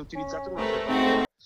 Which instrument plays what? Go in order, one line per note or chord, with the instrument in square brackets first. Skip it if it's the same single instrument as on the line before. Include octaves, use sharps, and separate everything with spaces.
[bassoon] C#4
[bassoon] C3 [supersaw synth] A3 [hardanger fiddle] A#4 B4
[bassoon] G#2 [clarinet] C4 [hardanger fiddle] F#4 C5